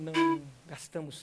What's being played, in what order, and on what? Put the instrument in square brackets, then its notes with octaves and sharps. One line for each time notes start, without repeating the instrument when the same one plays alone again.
[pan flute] E4